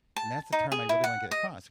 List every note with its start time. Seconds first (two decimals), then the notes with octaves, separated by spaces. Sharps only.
0.16 A5
0.52 D#4
0.72 G#4
0.89 E4
1.04 F#5
1.31 D#5